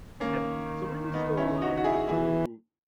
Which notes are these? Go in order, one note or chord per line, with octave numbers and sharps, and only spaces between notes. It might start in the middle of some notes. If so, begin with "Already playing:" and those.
D#3 A#3 C#4
B3 D#4
C#4 E4
D#4 F#4
F#4
E4 G#4
E3 E4 G#4